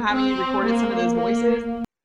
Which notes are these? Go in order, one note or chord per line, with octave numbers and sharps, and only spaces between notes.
C4
A#3
A#3